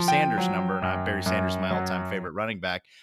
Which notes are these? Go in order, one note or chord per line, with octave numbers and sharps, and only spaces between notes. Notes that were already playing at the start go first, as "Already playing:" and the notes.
Already playing: F3
G5
F#3
F#2
F#2
F#3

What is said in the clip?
Sanders' number, and I, Barry Sanders is my all time favorite running back.